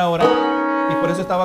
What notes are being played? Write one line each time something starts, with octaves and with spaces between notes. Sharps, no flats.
G#3 B3 C#4 D#4 A#4 B4